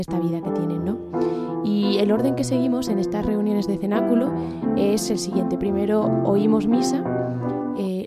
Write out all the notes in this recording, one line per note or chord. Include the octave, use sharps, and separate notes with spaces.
E3
G3 D4 A4
F2
E3 B3 F4 A4
E3
B3 F4
B2
B3 E4
F3
B3 F4
E3
G3 B3 E4
E2
D3 A3 C4
F3
A3 C4 F4
F2
C3 F3 A3 E4
D3
F3 C4 G4
B2
B3 D4 G4